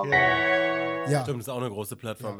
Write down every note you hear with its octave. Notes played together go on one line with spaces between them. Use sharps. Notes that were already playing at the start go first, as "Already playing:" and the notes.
E3 C#5 F#5 A#6 B6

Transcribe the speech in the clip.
Okay. okay. Ja, Stimmt, ist auch eine große Plattform.